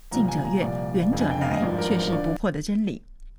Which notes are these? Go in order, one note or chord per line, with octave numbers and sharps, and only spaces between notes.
C2 A#2 F3 A#5
G#5
A#5
C2 A#2 F3 D5
F1 F2 D3 F3
G#5
G5
F5
D#5
G#1 G2 F3 D5
A#4
D3 F3 D5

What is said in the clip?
近者悦，远者来，却是不破的真理。